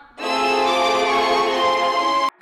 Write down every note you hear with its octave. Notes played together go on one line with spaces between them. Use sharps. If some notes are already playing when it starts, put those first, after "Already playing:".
A3 C4 F4 G#4 E6
D6
C#6
C6
C#4 E4